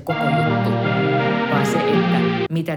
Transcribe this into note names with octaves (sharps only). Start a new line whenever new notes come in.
D#3 A#3 F5
A#2 G3 A#3
C3 D#3 G3 F5
C3 G3 A#3 A#4
A#2 G#3 G#4
A#2 F3 A#3 G4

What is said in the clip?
koko juttu, vaan se, että mitä